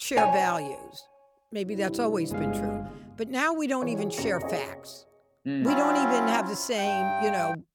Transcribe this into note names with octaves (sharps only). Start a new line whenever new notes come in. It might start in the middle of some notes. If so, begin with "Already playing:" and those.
C#5 G#5
G2 C3 E4
G1 G#3 F5
E3 C#5
G4 G#4
F1 F#2 C#5 A#6 C#7
G#4 C#5 D#5
F#3 C4 C#4 E4 F4
G2 G5